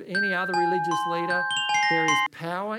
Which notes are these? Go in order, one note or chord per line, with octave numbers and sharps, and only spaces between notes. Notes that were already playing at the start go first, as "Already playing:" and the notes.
G6
G#5
C6
G6
G7
F7
G#5
C7
A#6
C6 C7